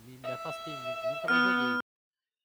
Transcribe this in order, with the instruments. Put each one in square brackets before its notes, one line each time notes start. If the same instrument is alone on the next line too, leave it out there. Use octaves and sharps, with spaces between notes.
[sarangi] E5
[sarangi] B3 [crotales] F6